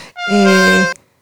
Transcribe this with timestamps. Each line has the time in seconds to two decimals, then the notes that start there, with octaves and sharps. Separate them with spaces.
0.17 F5
0.46 C5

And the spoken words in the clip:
eh,